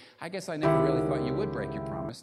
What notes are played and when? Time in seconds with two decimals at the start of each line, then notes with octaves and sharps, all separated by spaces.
0.63 C#2 D#3 E4 G4 F#5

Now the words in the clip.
I guess I never really thought you would break your promise.